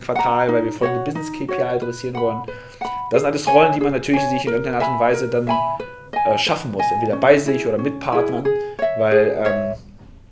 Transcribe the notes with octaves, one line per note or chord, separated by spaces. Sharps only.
F#5 A#5
D#4
F#4 C#5 F#5
D#4
F#4 C#5 F#5
B4
F#5 B5
B4
F#5 B5
G#4
C#5 G#5
G#4
C#5 G#5
A#4
E5 G#5 B5
A#4
E5 G#5 B5
B4
D#5 G#5
B4
D#5 G#5
C#4
E4 G#4
C#4
E4 G#4
G#4
C#5 E5
G#4
C#5 E5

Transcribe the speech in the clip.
Quartal, weil wir folgende Business KPI adressieren wollen. Das sind alles Rollen, die man natürlich sich in irgendeiner Art und Weise dann äh, schaffen muss, entweder bei sich oder mit Partnern, weil ähm,